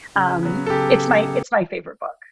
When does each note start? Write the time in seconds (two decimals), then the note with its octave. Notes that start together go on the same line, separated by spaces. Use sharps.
0.15 C#3
0.43 F#3 B3
0.66 A4
0.70 C#3 G4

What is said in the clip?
um, it's my it's my favorite book.